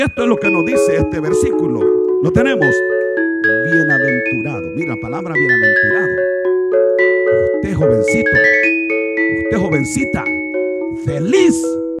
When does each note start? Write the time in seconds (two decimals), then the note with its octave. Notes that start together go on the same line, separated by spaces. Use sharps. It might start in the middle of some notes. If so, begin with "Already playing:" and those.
Already playing: D#7
0.17 G#4 C#5
0.44 E4 D#7
0.72 G#4 C#5
0.99 D#4
1.26 F#4 A4
1.53 D#4
1.81 F#4 A4
2.09 F#4
2.36 A4 C#5
2.62 F#4 A6
2.90 A4 C#5
3.17 E4 G#6
3.44 A4 C#5 G#6
3.71 E4 G#6
3.90 A6
3.99 A4 C#5
4.08 C#7
4.26 E4 D#7
4.54 B4
4.81 E4 C#7
5.08 B4
5.35 F#4 B6
5.49 A6
5.62 C#5 A6
5.76 G#6
5.91 F#4
6.18 C#5
6.45 F#4
6.72 A4 C#5
6.99 F#4 B6
7.26 A4 C#5
7.54 D#4
7.81 A4 C#5
8.08 D#4 C#7
8.26 G#6
8.35 A4 C#5 A6
8.44 B6
8.53 C#7
8.63 E4 D#7
8.90 A4 C#5 C#7
9.17 E4 B6
9.45 A4 C#5
9.72 D#4 C#7
9.99 F#4 C#5 C#7
10.26 D#4 C#7
10.54 F#4 C#5
10.81 E4
11.08 B4
11.36 E4
11.64 B4